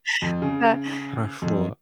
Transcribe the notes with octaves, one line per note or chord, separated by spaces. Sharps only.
F2
C#3
F2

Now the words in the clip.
Да. Хорошо.